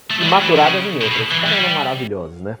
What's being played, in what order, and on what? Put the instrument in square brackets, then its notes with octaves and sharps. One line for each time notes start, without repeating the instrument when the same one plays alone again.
[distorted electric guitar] A3
G3
F#3
E3
C#3
B2
B2
E3
G3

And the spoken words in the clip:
e maturadas em outras. Os caras eram maravilhosos, né?